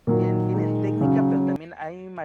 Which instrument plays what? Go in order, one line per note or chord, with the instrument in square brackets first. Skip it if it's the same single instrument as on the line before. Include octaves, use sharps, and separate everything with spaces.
[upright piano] A#2 [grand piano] D#3 F#3 A#3
[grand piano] D#3 G#3 D#4
[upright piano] C#3 [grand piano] F#3 C#4